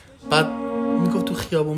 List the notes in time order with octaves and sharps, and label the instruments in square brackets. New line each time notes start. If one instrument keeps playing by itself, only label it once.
[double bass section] A#3 C#4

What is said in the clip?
بعد می‌گفت تو خیابون